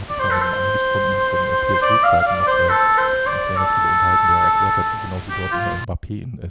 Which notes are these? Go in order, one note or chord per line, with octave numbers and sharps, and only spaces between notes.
D5
C5
A4
C5
C5
D5
F5
F5
D5
D5
C5
A4
C5
D5
A4
G4
F4